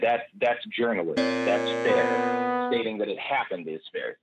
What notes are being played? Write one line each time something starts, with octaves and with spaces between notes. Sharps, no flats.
A#2 C4 C#5 D5
B3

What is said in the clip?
That's that's journalism. That's fair stating that it happened is fair.